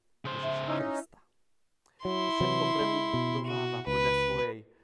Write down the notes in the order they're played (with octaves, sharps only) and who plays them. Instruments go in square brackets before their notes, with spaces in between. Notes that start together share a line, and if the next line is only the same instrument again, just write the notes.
[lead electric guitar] C#3 C5
[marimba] E5
[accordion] C#4 D#4 [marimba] E4 E6
[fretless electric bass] F#3 [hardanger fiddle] E4 C6
[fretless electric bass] C3 E3 F#3
G#3
B2
[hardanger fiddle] F#4
[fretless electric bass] C#2 [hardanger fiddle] B4